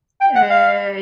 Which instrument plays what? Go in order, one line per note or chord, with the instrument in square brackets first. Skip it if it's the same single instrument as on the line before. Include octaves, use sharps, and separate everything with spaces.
[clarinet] G5
F#5
F5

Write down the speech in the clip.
É,